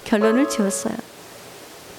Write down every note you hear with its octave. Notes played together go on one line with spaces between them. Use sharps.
A4 C#5 E5 C6 D#6 E6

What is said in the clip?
결론을 지었어요.